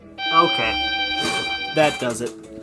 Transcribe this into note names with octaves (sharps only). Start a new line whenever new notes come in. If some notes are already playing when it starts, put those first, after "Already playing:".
G5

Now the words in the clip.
Okay, that does it.